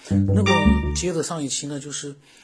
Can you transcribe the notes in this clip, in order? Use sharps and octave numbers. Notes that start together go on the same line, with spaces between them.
G2
G2
G3 A#5 D6
D2
D2